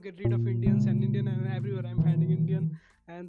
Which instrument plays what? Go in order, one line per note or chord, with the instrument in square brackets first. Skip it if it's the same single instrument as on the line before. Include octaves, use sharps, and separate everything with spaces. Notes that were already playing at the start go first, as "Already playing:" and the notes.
[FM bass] A#2
[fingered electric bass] C#3 G#3
D#3 E3